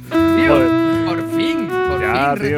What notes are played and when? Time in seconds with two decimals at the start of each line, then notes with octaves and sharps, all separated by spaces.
0.12 E4
1.31 E4
1.71 F#4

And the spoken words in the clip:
Tío, Joder. por fin, por Ya, fin, tío.